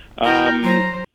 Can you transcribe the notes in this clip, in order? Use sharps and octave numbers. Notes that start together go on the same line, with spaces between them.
E4 A#4 G5
F#3 C5 A#5